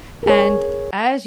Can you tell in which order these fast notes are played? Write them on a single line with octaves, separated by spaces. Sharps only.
A#4 G#4 C#5